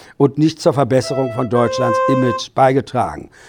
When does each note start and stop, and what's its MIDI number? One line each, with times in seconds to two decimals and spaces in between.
1.03 1.44 76
1.54 2.36 72